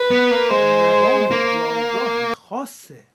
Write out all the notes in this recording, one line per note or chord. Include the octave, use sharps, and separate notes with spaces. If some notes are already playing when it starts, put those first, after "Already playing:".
Already playing: B4
B3
A#3
G#3 C5
A#3